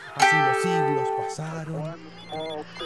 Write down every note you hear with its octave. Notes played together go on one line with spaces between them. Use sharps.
G4 A4